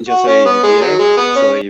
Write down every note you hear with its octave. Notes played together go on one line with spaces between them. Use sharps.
F#4
C#4
B3
G#3
F#3
G#3
B3
C#4